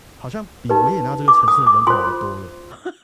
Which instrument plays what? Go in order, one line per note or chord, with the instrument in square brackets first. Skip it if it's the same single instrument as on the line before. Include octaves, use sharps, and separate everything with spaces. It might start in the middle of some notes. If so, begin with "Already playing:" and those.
[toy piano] D#4 G4 B4
D6
D#6
D6
F4 C5 C6